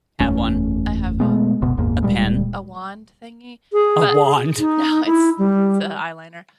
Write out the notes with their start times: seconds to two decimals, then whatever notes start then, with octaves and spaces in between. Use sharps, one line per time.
0.21 F#1 E2 A3 C#4
1.20 B2 G#3 A3 B3
1.61 F#1 D2 B2 B3
1.77 F#1 D#2 G#2 A#3
2.03 D1 A#2 G3 G#3
3.73 G#4
4.59 D#4
5.06 E4
5.39 G3